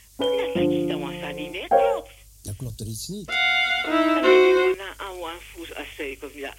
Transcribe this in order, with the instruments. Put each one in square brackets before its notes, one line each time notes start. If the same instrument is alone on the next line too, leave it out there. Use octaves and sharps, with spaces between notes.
[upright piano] C#4 B4 G7
D3 F3
A#4 C5 C#5 F5 G5
[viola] F5 F#5
D#4 E4
F#4 C5